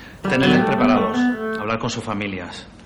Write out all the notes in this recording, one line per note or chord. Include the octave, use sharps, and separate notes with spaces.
G3 B3
F#3 B3
G3
A3
B3
A3
B3
A3